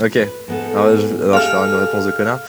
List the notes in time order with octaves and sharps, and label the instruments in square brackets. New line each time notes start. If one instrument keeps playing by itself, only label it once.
[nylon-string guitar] B4
G#2 B3 A4
[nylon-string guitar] G#3 G4 A4 [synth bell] F5 F6